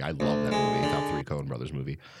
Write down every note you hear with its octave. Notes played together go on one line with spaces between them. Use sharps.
D2
G#3
D3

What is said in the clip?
I love that movie. Top three Coen Brothers movie.